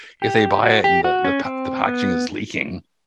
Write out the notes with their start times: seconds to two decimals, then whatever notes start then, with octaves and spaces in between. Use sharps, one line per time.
0.22 G4
0.63 F#4
0.84 G4
1.04 F#4
1.25 C#4
1.45 C4
1.87 B3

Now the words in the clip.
If they buy it and the the, the packaging is leaking